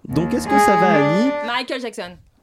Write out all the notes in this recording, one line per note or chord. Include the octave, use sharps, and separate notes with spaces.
D#2
G#3 G#4
D4